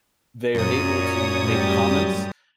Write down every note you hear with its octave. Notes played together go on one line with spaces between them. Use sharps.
F#2 A#2 C#5 D#6
A2 G3